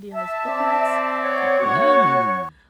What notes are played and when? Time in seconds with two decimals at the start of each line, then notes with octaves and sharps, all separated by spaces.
0.12 E5 A5
0.47 C4 D5
1.22 C#5 F#5
1.60 F#4 C#6